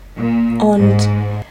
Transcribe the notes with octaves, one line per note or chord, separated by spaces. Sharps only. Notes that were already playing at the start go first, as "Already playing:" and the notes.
A#2
G#2